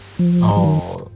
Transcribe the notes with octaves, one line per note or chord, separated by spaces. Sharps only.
F3
F3
D#3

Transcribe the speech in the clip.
た。あ